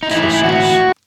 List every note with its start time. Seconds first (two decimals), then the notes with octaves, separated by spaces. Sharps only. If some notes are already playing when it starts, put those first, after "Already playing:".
0.03 D#4
0.11 A2 E3 E4
0.34 E4
0.44 F#4